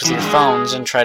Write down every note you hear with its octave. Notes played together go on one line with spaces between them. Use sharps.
E3
G#2
G2
G#3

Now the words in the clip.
with your phones and try